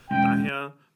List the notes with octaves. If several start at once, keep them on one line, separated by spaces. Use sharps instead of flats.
E2 B2 G#3 C#4 G5